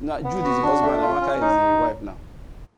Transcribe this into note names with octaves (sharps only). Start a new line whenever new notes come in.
B3
F#4
D4
A3
F4
C#4
D#4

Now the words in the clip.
No, Jude is the husband. Amaka is the wife now.